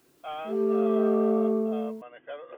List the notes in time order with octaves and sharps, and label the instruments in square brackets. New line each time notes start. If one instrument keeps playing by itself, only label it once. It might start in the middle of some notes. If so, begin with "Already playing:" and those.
[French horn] A3 [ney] G4